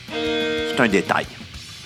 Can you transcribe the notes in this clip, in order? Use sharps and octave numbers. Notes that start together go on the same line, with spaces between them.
A#3 D#4